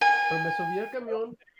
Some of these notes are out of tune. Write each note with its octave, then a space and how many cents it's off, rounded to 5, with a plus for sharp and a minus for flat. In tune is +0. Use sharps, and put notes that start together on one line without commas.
G#5 -25